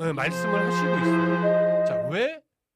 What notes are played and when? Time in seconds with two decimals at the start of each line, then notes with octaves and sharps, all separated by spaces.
0.24 F3 G#4 C5
1.00 E4
1.42 D#5